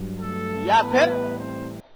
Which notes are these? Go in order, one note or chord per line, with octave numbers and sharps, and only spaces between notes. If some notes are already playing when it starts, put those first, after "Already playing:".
Already playing: G2 F#3
A3 A4
A2 E3 G3 B3 B4
C4 C5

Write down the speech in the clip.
یا پھر